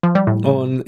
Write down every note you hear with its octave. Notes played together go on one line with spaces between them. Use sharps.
F3
G3
A2